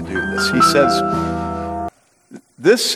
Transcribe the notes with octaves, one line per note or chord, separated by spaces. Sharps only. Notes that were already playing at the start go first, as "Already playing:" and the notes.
Already playing: E2
G6
G3
F6
E3
E6
G3 F5
E2